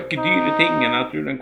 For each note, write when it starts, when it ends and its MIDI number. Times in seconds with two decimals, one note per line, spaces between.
0.18 1.08 63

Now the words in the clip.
ikke dyre tingen, jeg tror den